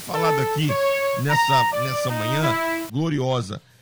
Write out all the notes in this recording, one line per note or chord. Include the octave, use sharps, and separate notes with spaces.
A4
C#5
A#5
D5
D#4
E4